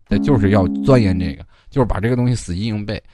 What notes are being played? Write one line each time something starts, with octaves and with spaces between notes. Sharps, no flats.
G#3 C#4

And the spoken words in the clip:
这就是要钻研这个，就是把这个东西死记硬背。